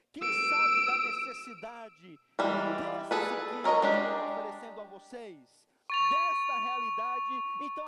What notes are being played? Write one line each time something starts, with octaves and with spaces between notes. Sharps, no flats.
E6 D7
E3 G3 G#3
G#4 A4 B4
A4 A#4 C#5 D#5 A#5
G#3 D4 G4
C#6 A6 F7